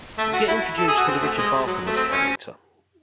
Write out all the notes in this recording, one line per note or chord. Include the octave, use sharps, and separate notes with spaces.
A3
F#4
E4
A4
G#4
F#4
C4
A3
G#3
F#3
A3
C4
C#4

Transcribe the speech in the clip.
we get introduced to the Richard Barthelmess character.